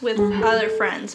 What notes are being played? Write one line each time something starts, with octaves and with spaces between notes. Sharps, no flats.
G#4
A4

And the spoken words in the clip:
with other friends,